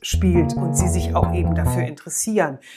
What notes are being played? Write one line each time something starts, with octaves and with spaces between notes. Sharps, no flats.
E2
C#3 A#3
C#3
E2
E2
E2
E2
B2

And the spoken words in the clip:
spielt und sie sich auch eben dafür interessieren.